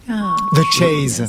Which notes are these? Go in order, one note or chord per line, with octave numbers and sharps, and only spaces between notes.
C#6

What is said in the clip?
Ah. The Chase.